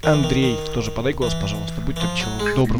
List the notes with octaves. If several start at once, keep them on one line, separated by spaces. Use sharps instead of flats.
D#3
E3
D#3
D#3
E3
E3
F3
F#3
G#3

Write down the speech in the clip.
Андрей, тоже подай голос, пожалуйста, будь так человек добрым.